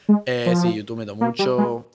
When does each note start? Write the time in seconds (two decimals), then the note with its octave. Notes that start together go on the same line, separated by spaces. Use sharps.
0.09 G#3
0.46 F3
1.21 A#3
1.39 G3
1.58 G#3